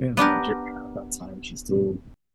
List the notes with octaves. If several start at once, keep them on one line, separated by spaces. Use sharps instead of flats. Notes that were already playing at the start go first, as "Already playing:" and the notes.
B3 D4 G4 A#4